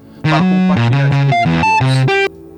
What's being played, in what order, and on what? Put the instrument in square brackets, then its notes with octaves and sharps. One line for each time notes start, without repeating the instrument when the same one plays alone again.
[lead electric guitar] D#3
F#3
A#2
C#3
C#3
F5
E2
A5
C3
G4